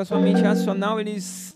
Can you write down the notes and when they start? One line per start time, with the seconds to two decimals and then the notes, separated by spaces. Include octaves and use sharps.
0.11 F#3 C#4 A#4
0.23 B4
0.34 A#3 A#4